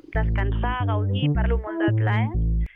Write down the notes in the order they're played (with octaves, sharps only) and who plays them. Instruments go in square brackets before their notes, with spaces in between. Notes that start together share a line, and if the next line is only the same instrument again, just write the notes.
[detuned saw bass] A1
G2
D3
B1
E4
A2
A2
A1